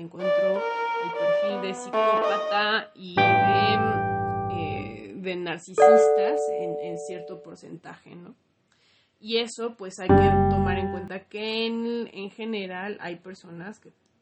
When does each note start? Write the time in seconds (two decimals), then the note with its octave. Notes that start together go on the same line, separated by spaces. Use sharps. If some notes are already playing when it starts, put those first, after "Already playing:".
0.20 D5
0.58 A#4
1.16 D5
1.53 B3
1.93 A3
2.24 D#5
3.16 A1 G2 G4 G5 D6 G6
5.78 A4 D5 F#5
10.09 F#1 G3